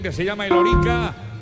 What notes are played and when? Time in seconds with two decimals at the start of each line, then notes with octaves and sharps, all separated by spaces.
0.51 F4
0.73 C#2 D#3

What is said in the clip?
que se llama el Orica.